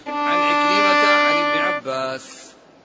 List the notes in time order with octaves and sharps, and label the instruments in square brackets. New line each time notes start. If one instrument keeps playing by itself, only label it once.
[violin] D4